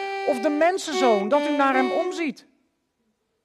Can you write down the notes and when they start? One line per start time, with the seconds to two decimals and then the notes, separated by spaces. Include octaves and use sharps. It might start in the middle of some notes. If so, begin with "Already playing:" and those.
Already playing: G4
0.92 F#4
1.32 D4
1.73 F#4